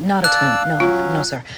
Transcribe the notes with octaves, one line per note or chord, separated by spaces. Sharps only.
D5 F5 A5 E6 F#6
F#3 C#4 F4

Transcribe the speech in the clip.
Not a twin, no, no, sir.